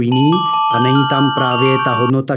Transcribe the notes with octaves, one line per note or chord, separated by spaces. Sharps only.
A5 F#7
D6
A5
G6 G7
F#7
F6 F#7
F6 F#7
C#6 G7
F7
C#6
D7
G6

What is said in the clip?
jiný a není tam právě ta hodnota,